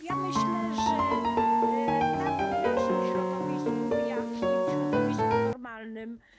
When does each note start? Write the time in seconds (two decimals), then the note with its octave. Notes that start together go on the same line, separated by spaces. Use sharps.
0.10 C#3 C#6
0.35 A3 C6
0.61 A3
0.78 A5
0.86 F#2 A#5
0.99 C6
1.11 A#3 B5
1.25 A#5
1.37 A#3 A5
1.62 A#3
1.88 D#3 G#5
2.01 G5
2.13 F#2 G5
2.26 G#5
2.39 G3 G5
2.52 F5
2.64 A#3 B4
2.77 C5
2.90 F#3
3.15 F#3
3.41 D3
3.66 A#3
3.91 A#3 D5
4.16 A#3
4.42 F#3 C#5
4.67 D3
4.93 A2 B4
5.18 A2 A4
5.31 A#4